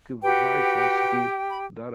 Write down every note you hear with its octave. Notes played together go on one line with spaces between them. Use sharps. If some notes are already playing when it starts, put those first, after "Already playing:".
F#4 G4 B4 G5
B5